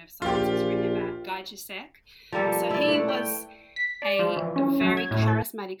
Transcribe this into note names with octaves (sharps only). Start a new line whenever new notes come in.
A#1 F4 G4
F3 G3 A#3 A4
E4 D5
A3 B4
G5
B6
D5
F3
E3
C#4
F#3
G#6
A2
A4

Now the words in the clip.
of science, has written about Gajdusek. So he was a very charismatic